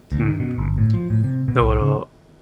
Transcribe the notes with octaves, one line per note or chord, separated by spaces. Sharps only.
D2
D#3
B2
G1
A2
F3
A2
C3
B2
B1
C#3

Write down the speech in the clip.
う。ん。だから